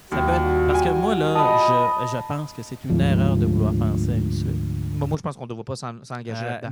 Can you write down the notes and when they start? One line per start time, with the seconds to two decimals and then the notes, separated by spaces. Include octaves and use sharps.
0.12 D#2 G3 F4 F#4
0.70 G5 G#5
1.35 D#5 A5 B5
2.89 D2 G#2 F3 G3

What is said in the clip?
Ça peut être. Parce que moi, là, je, je pense que c'est une erreur de vouloir penser à une suite. Moi, moi, je pense qu'on ne devrait pas s'en- s'engager Euh, là-dedans.